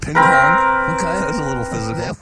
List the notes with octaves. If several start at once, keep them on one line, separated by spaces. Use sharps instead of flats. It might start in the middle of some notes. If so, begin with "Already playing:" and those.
C4 A#4 B4